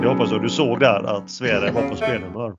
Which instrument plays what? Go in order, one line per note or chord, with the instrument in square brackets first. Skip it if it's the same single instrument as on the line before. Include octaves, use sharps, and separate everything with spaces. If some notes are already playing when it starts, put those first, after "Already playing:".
Already playing: [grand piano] C#3 F#3 B3 D#4 A4
[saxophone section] B2
D#3
[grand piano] E2 B2 G#3 [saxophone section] D#3
[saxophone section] C#3
A3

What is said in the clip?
Det hoppas jag du såg där att Sverige var på spelhumör.